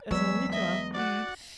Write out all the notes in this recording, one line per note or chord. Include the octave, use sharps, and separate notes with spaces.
E2 F#3 G#3 C#5 E6 B6
D#5 E5
F#4 D5 F#5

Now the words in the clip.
Altså virkelig meget. Mm.